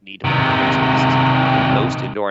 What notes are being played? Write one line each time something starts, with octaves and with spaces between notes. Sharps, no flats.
C3 D#3